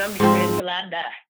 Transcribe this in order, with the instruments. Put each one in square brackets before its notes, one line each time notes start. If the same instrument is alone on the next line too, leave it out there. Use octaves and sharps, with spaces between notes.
[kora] G#2 F3 C4